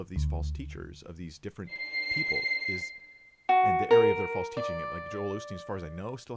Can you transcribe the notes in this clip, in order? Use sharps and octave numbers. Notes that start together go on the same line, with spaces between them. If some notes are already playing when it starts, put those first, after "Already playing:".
D2
C7
F#4
A#4
D5